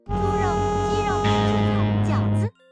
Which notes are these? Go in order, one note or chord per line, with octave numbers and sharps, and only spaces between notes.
G1 F#2 G#4
G#2